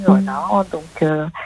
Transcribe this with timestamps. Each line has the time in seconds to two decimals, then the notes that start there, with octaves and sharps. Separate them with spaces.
0.08 G3